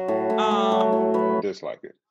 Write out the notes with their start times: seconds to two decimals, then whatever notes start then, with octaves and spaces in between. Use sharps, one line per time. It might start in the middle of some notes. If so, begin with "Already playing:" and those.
Already playing: F#3 F#4
0.08 A2
0.30 A2
0.51 A3
0.72 F#3
0.92 A2
1.14 F#3 B4